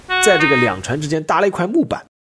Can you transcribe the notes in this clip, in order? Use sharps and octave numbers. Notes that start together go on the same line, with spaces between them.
F#4
D#4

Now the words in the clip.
在这个两船之间搭了一块木板。